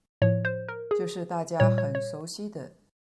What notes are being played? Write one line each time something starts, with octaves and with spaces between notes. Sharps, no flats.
A2 F3 C#5
C5
A#4
G#4
A#2 G3 C#5
C#5
C#5